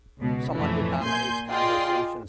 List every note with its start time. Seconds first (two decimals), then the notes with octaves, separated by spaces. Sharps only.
0.19 C#2 B2
0.53 F2 A2 E3 A3
1.02 A#2 G#5 C6 G6
1.49 F4 G#4 D5 D#5 G5 C6